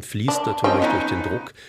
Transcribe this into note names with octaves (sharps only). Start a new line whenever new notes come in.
D4
F3 C4 C#4 D#5 G5
B3 D#4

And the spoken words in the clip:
fließt natürlich durch den Druck